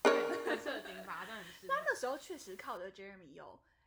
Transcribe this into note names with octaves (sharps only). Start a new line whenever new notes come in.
D4 A#4 C#5